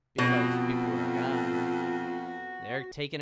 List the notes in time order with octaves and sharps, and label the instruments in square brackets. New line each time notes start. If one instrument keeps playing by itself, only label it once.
[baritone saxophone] F2 [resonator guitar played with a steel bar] B2 [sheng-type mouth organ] F#4